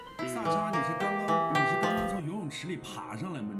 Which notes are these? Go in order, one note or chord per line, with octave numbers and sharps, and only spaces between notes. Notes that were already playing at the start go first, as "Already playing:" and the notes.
E4
E3
A#3
G4
E3
G4
F3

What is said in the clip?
萨莎，你是刚刚你是刚刚从游泳池里爬上来吗？